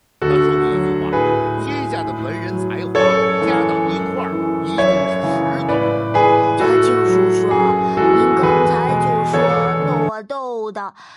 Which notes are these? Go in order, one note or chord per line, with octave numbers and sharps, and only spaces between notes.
D2 F#4 A4
D3 F#3
A2 G#4 B4
G#3
A2
F#3
F#2 A4 C#5
E3 G#3
F#2
E3 G#3
F#2 C#5 E5
C#3 E3 G#3
A2 B4 D5
E3 G#3 G#4 B4
A2 F#4 A4
F#3
F#2 G#4
E3 G#3 F#4 A4
E2 G#4 B4
B2 G#3
E2 A4 C#5
D3 G#3